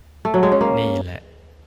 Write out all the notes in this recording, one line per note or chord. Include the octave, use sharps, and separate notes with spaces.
A3
F#3
G#3
C#4
A#3